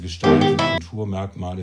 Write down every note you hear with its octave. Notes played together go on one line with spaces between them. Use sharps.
D#3 G#3 B3 D#4 G4 A#4
G4
E4